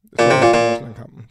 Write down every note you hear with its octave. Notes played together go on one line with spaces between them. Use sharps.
A#2
C3
A#2
A#2